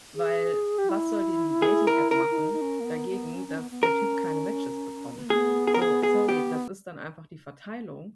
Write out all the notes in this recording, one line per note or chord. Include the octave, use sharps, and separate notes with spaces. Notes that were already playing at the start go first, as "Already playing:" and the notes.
G#4
G4
E4
G#4
A#4
A#4
E4
D#4
D#4
C#4
A#3
B3
B3
C#4
C#4
B3
B3
C#4 A#4
B3 G#4
G#4
A#4
G#4
G#4
G4